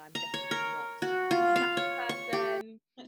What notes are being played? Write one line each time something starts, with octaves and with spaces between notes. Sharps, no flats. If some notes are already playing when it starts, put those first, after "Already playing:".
A#5
C#5
A#4
F#4
F4
F5
C#5
C#6
G4